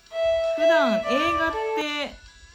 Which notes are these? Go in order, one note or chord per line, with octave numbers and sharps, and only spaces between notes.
E5
E5
D5
A4